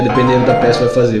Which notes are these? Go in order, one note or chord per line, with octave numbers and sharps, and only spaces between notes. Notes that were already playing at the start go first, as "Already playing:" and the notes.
Already playing: G#5
D2
C6
C3 A#5
D#3
F5
D2
D5